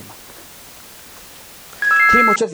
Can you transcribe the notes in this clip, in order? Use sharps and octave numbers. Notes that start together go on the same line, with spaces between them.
G#6
E6
C7